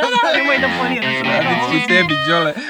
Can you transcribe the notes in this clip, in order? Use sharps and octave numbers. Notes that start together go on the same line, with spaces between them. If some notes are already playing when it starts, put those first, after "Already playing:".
E4
F2
C3
C3
B2
B3
F4
D#5